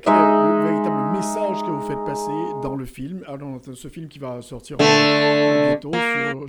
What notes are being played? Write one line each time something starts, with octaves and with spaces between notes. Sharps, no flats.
G#3 D#4 E5
D3 A3
A#3